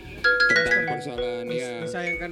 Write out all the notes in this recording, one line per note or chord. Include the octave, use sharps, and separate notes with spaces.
B4 F6 G#6
F6 G#6
B6
B4 F#6 A#6
G#6 B6
F#5
B4
B4
B4
C#7